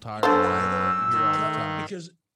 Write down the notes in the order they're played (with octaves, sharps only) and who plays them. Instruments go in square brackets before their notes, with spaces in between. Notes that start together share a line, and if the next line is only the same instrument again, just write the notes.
[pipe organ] F#2 [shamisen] D4 A4 C5 [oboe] E6
[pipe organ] D#3